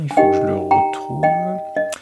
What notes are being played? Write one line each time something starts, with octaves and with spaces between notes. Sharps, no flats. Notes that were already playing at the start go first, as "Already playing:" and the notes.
G#5
D#4 G4 A#4 D#5 G5
G5 A#5
D#5 G5
D#5